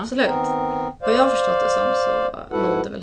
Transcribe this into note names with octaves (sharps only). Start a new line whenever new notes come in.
D#3 B3 C4 A#4
C5 D5 F5
G#2 E4 F#4 A4 B4 F#5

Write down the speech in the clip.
absolut. Vad jag förstått det som så nådde väl